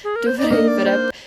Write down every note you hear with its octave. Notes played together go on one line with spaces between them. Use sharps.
G#4
A#4
C5
D#4 D5
A#3 D4 D#5
D5
C5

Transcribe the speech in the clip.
dobrý vrep